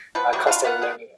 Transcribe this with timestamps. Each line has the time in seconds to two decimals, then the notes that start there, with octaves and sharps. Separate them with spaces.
0.15 F3 B3 B4
0.33 C3 F#3 G3 F#4
0.47 D4 F4 F#4 F5
0.64 B3 B4 F5 F#5
0.82 G#4 F#5